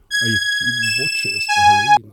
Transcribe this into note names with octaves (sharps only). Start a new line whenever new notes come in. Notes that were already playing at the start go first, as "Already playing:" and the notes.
G#6
E7
G#5